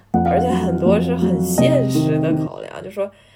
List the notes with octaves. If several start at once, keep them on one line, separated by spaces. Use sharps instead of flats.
F2 F#5
F5
F#5
F#3
F2
F#3
C3 D#5
D#3
D#3